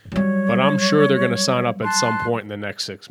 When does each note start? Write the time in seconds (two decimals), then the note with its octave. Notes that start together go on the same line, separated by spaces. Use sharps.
0.12 F#3 G3 C#5
1.84 A5 C6 F#6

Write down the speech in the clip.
but I'm sure they're going to sign up at some point in the next six